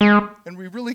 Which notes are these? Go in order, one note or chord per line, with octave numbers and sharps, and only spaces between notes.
G#3